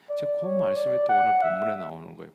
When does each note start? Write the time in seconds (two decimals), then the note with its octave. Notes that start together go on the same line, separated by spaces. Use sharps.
0.09 D5
0.43 C#5
0.76 D5
1.09 F#5
1.42 E5